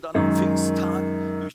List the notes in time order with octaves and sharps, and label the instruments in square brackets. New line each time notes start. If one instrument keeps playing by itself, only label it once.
[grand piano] F#2 D#3 G#3